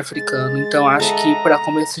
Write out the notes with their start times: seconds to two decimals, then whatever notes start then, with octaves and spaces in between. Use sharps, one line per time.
0.14 G#3 A6
1.00 A4 D#5 E5 F#5 A#5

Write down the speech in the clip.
africano. Então, acho que, para começo